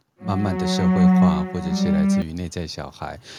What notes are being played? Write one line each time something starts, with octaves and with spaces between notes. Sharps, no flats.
F#3
G3